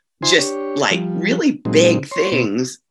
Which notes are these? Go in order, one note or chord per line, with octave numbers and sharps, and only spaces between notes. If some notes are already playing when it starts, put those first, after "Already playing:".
D#4 F4 C5 G#5 C6
D4 G4 C#5
F3 G3
A#2 F#3 G#3 C4 D#4
C#5 C6
B2 B3 C5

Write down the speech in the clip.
just like really big things.